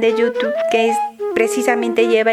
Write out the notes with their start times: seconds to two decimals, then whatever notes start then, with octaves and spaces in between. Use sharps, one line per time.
0.08 A4
0.23 B4
0.34 B4
0.44 D5
0.55 E5
0.71 F5
0.87 G#5
1.19 G#4
1.31 F4
1.44 G#4
1.82 F4
1.98 F4